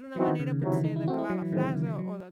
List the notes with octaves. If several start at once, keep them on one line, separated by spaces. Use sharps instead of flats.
E3 F#3 C4 D#4 F#4
D#3
C#3
C3 D#3 F#3 C#4 E4
E3
D#4
E4
E3 A3 C4 F#4
E4
F#3
E3
A2 D#3 G#3 C4
C#3
C#3
E3
F#3